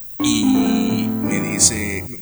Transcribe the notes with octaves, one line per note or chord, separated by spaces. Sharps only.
B2 D4
C4
B3 F4 A4
A3
A2
E3 G3 B3 D4
F2